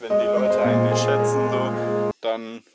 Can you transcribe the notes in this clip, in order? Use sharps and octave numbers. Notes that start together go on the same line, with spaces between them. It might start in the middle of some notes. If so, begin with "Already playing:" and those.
G#3 D#5
G#3
D#5
C5
A#2
G#3 G#4
G#3
G#3
G#3